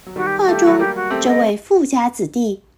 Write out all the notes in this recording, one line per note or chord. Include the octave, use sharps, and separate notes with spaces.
F#3
D#3 G3 F#4
G4
A3 G4
G3
F#3 A3 F#4
G3 A#3 G4
F#4
A3 C4 G4
D#5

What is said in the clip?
画中这位富家子弟